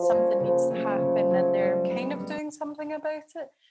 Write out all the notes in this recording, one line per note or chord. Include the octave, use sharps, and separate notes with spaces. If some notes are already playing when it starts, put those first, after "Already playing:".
Already playing: F3
G3 A#3 C#4
C#3 F3
F3 F#3 A3 C#4
C#3
F#3 A3 C#4
G3
B3 D#4
G3